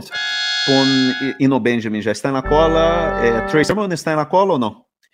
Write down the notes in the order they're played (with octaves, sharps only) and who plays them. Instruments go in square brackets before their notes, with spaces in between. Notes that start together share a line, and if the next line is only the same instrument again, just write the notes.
[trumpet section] F5 F#5 G#5
[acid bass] F#1 [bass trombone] G3 [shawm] A4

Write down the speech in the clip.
Exacto. Pon Ino Benjamin, ya está en la cola. Eh, Trey Sermon está en la cola o no?